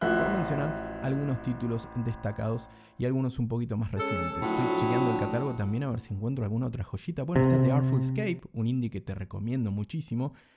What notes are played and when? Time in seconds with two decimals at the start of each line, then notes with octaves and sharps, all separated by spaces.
0.01 A1 F3 F#4 E5 F#6
3.97 G#3 C#4 A4
4.41 A2 D3 F3 F#3
7.36 C3